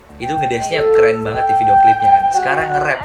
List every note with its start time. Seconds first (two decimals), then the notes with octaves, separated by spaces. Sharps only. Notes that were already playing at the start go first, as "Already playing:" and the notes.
0.22 G5
0.72 A4
1.34 G5
2.33 F#4